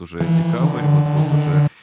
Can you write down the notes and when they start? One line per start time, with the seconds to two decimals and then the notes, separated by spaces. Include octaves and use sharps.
0.20 E3
0.63 D3
1.06 D3
1.16 D#3
1.27 D3